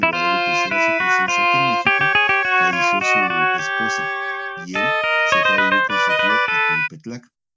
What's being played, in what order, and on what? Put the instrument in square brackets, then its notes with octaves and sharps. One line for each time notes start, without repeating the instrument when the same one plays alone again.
[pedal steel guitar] E4
[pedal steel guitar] F4 [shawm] C5
[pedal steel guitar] E4 [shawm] B4
[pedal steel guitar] F#4
[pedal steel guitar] F4 [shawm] C5
[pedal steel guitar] G4 [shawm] C#5
[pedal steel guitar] G4
G#4
G4
F#4
F4
[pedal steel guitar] F#4 [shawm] D#5
[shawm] D5
[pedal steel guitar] F#4
[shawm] C#5
[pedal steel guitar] G4
[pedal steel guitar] A4 [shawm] D#5
[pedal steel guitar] A#4
C#5
C5
B4
C5
[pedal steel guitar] B4 [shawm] D5
[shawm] D#5
[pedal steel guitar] B4
[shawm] D5
[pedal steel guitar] A4 [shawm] B4